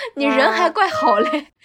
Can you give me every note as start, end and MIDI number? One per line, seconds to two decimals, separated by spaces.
0.20 0.66 57
0.91 1.33 75